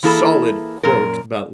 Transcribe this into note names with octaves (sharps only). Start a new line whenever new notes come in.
E3 A#3 E4 G#4 A4
F#2 A#2 A#4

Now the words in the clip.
solid quote about